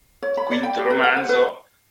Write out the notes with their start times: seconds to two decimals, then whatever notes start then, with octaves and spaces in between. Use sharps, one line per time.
0.22 C#5
0.37 B5
0.51 D5
0.63 G5
0.79 G4
0.90 B4
1.03 F#5
1.17 C5
1.29 B4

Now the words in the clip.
quinto romanzo